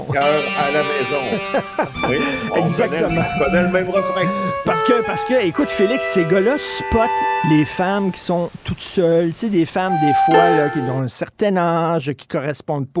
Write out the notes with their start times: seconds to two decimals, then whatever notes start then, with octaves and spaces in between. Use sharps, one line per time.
0.22 G4 D5
1.95 B3 E4 A4 D6
2.55 F3 C#5
3.07 C#2 E3 F5 F#5 E6 D7
3.46 F#3
3.96 C#5
4.67 A4
5.04 G#5
5.54 G4 B4 E5
6.67 A5
9.87 G5
10.31 F4 A4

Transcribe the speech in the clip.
Votre cœur à la maison. oui, on Exactement. Connaît, on connaît le même refrain. Parce que, parce que, écoute, Félix, ces gars-là spotent les femmes qui sont toutes seules. Tu sais, des femmes, des fois, là, qui ont un certain âge, qui correspondent pas